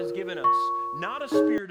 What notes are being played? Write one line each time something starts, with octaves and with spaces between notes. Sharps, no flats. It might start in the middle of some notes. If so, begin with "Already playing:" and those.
Already playing: F4 A#4 C#5
C#6
D#4 G#4 C#5